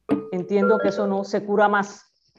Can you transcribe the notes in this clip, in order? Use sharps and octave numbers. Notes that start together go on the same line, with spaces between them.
A4
B4
D5
C5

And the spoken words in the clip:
entiendo que eso no se cura más.